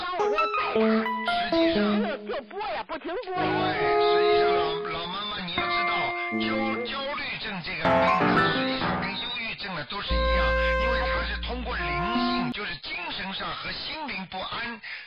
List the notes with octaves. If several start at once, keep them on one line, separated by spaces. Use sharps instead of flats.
G#4
E6
D#6
A3
B5
F5
E4
G#3
G#2 D#3 F#4
F4 G#4
F4 D5
A2
B1 F2 C4 E5 G#5 A5
F#5 C6 C#6
A#2 F#3 D4 F4 G#4
G#1 E3 G4 E6 F#6 A6
C4
B1 E2
A#1 C5
F4
B3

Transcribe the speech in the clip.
当我说再打。实际上。就拨呀，不停拨呀。对，实际上老老妈妈你要知道，焦焦虑症这个病呢，实际上跟忧郁症呢都是一样，因为它是通过灵性，就是精神上和心灵不安